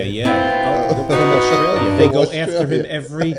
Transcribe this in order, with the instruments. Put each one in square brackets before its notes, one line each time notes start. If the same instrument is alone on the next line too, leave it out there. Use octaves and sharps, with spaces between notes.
[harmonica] B3 F4 G5 [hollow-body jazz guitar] C4 E4
[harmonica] B3 [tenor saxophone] D#4 [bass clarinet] F#4
[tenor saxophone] D#5
[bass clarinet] G2 [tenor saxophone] D4 [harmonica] A#4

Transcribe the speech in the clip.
yeah, yeah. Oh, the- from Australia, they From go after him every day.